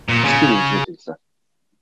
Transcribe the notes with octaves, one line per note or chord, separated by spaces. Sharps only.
A#2
C#3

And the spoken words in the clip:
төслийн менежментийн талаар.